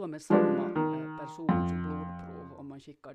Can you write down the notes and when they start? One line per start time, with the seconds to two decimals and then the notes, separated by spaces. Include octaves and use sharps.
0.30 F3 G3 G#3 D4 G4 B4
0.75 D#3
1.49 F2